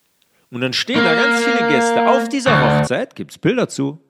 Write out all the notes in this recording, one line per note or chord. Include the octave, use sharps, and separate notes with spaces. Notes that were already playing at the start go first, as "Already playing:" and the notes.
A#3
D2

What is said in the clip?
Und dann stehen da ganz viele Gäste. Auf dieser Hochzeit gibt es Bilder zu.